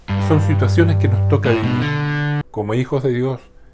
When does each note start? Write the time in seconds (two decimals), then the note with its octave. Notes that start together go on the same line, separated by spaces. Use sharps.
0.09 G2
1.46 A2
1.64 B2
1.82 D3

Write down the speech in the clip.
son situaciones que nos toca vivir como hijos de Dios,